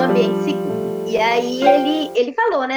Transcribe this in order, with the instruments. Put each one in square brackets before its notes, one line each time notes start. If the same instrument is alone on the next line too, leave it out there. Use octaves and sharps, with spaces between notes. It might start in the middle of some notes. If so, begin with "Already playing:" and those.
Already playing: [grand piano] F3 [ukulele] D4 F4 A4
[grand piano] G3
A3
[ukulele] F4 C5 G5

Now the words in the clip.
ambiente seguro. E aí ele ele falou, né?